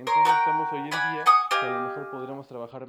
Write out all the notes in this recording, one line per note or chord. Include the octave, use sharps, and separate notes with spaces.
A#4 C#5 C6
F#4 A#4 F#5 G5
D5 F#5 G#5 B5
F#5 G#5 C#6 D#6
G4 D#5 F5 G#5